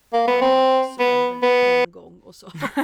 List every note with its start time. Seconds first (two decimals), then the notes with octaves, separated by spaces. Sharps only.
0.13 A#3
0.28 B3
0.42 C4
1.00 B3
1.43 B3